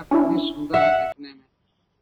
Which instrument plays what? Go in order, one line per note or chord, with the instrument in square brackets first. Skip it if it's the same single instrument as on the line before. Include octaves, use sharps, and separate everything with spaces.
[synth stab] C#4 D4 E4
[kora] E5 [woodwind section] F#5